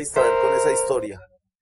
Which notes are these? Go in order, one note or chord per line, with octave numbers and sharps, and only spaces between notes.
A#4 C5 E5